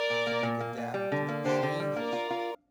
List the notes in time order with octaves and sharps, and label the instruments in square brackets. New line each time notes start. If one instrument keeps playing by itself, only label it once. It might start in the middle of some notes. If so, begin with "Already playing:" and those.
Already playing: [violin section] A#4 D5
[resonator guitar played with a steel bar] A#2
A#3
A#2
A#3
A#2
G3
D3
A#3
[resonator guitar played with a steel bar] D3 [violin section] G4 C5
[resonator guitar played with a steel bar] D3
G3
[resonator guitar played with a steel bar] A#3 [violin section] A#4 D5
[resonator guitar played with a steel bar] F4
F4